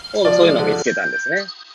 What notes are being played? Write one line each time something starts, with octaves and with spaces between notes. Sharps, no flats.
F3 D5
G#3
D3